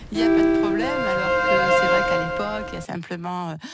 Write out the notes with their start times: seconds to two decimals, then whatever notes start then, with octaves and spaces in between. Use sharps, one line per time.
0.16 E4 G4
0.82 C5 F5